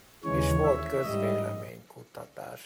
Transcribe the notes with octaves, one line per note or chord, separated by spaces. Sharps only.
D#2 C#3 E3 G#3 C#5
E5
G#2 G3 D#5